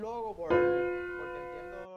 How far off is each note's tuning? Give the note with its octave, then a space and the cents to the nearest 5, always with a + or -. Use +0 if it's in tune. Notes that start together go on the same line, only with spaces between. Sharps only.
F4 +25 B4 +30